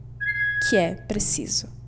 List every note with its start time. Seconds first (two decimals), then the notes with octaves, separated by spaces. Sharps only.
0.21 G#6
0.27 C7
0.33 G#6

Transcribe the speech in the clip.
que é preciso.